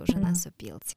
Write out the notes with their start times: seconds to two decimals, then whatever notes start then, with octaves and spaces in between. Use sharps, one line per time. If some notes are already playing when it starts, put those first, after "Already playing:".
0.09 B3
0.16 G3
0.23 F3